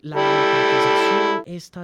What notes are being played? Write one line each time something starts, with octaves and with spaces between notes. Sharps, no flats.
G3 E4 A4